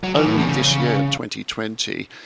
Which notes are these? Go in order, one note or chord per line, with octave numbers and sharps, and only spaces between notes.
F#3
E3
A2
E2
C#3